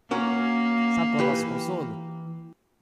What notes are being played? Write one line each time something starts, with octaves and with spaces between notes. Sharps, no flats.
A#3 C#4 F#4 A#4
E3 G4 B4